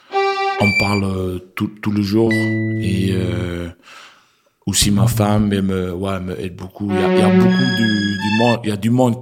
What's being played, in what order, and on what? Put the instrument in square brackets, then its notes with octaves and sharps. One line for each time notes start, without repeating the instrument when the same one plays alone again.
[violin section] G4
D7
[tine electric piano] A2 B6
[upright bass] C#3
A#2
A2
A3
[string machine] F#3
G#6
A5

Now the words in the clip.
on parle euh, tout, tout le jour. Et euh, aussi ma femme elle me ouais me aide beaucoup. Il y a, il y a beaucoup du, du monde il y a du monde